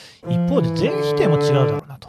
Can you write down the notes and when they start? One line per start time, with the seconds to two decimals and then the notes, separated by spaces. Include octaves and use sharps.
0.24 F3
0.56 E3
0.88 D3